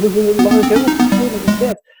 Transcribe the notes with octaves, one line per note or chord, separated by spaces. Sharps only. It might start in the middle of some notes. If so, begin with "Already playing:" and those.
B3
B3
C4
C#4
D#4
B3
G3
G#3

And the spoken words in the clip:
lag ik helemaal te trillen in bed.